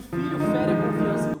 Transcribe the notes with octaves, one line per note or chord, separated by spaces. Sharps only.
F3
D3
D#3 G#3 D#4
F3 G#3
G#3
G#3 A#3 D#4
A#3